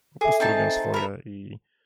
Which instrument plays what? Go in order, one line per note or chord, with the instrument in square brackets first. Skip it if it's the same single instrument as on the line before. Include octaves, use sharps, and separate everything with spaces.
[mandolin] G#4 [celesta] A4 E5
[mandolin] C4 D#4 A5
[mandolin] A#4 E5 [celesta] B5